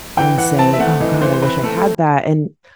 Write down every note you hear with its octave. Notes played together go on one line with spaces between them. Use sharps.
E3 G5
E3 F#5
C4 A5
E5
A3 F#5
E3 D#5
E3 C5
C5
C4 B4
A3 A4
A4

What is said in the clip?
and say, "Oh God, I wish I had that," and